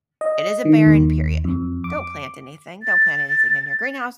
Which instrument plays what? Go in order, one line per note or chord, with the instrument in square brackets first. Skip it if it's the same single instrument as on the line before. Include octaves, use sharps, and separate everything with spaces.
[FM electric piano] D#5
D#3
D#2
F2
D6
[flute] A6